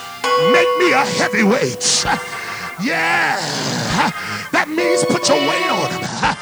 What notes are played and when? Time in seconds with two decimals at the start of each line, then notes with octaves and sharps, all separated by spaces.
0.24 B4 C#6
4.78 F4 B4 D5 C#6
5.23 E4 F#4 D5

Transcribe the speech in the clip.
make me a heavyweight. Yeah, that means put your weight on him.